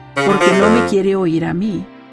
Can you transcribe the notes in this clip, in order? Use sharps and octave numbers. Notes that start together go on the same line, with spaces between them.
C#3
D3
F3
C3
F2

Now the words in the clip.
porque no me quiere oír a mí,